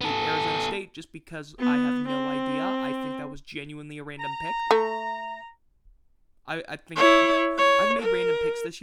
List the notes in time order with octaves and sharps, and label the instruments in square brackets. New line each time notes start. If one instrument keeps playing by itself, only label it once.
[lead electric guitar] B3 A4
[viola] B3
C4
[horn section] A#5
[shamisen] A3
[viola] E4 C#5
C#5
A#4